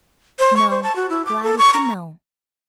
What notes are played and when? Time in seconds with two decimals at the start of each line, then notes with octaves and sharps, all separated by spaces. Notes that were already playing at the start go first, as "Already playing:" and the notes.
0.39 C5
0.57 C#6
0.70 C5
0.83 A5
0.96 F#4
1.10 E4
1.26 D6
1.43 A4
1.58 C#6
1.74 A#5